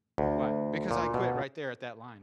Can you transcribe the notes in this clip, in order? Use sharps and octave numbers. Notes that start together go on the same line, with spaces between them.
D2
A#2
B2